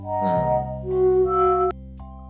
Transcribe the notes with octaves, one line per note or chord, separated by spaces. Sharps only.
D#5 F#5 A#5
F#4
F#4 F5 E6